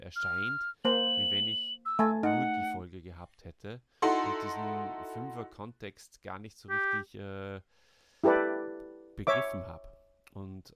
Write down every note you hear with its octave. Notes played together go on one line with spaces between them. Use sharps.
F6
A#3 C5 F#7
E6
A3 G#5 A5
D#4 F#5
D#4 E4 F#4 A4 C6
G4
E4 G4 A4 B4 D5
C#5 E5 D6